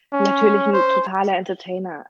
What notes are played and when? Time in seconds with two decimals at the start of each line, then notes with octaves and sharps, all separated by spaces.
0.13 C#4
0.73 C5